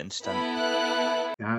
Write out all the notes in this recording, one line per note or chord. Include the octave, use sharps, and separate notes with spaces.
B3 E4 A4 B5
F#6